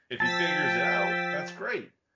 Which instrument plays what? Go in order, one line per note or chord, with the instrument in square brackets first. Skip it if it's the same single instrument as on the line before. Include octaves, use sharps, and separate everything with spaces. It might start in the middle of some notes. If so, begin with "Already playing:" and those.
[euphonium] F3 [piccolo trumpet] G5 [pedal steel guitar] A5 [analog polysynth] E6 A6 B6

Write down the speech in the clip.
if he figures it out, that's great.